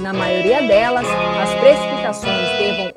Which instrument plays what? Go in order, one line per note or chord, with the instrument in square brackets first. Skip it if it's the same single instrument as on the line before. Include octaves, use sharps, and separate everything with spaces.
[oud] E3 D5 [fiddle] E4
[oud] C#3 F3 [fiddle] G#3
[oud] G2 A#3 B3 [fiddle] B4 E5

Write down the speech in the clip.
na maioria delas as precipitações devam